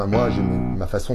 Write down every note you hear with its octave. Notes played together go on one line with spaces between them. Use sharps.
B1 B2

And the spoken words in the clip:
à moi, j'ai ma façon